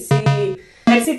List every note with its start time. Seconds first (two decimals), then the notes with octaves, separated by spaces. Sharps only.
0.11 C#3
0.26 C#3
0.87 A#3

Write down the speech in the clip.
si él sí